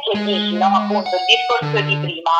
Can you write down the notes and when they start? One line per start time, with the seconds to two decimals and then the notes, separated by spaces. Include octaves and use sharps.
0.15 G#3
1.06 F#5
1.62 D3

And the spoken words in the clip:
che dici, no, appunto, il discorso di prima,